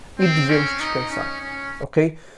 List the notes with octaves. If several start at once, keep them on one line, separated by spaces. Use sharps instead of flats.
C4
C#4
D#4
C#4
C#4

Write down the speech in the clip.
E devemos descansar. Ok?